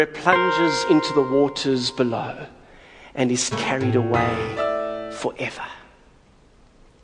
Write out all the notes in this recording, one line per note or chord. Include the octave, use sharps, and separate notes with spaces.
A#4 C5
C#3 A3 A#3
A2
F1 D#6 B6
D5 E5 E6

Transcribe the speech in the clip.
it plunges into the waters below and is carried away forever.